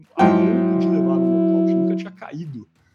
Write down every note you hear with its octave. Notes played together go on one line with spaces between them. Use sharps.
G#2 F3 F#3 E4 G5